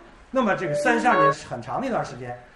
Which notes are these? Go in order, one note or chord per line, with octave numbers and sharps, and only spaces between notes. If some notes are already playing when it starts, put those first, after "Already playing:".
D5
D#4
G#4 C#5